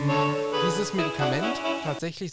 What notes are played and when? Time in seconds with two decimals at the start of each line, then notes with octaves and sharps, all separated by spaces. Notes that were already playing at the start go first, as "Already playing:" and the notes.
Already playing: D3
0.09 A4 C#5
0.53 G#4 B4
0.98 E4 G#4
1.20 D4 F#4
1.42 C#4 E4
1.64 C#4 E4